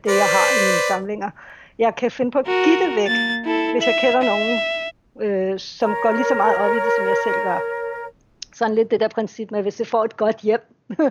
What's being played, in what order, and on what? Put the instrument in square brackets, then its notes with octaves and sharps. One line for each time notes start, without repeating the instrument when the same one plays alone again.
[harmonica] B4 C5 D5
[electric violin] F#4 A#4
A#3 A6
E4 A4
E5
E5
[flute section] A#4 C#5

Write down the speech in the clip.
det, jeg har i mine samlinger. Jeg kan finde på at give det væk, hvis jeg kender nogen, øh, som går lige så meget op i det, som jeg selv gør. Sådan lidt det der princip med, at hvis jeg får et godt hjem,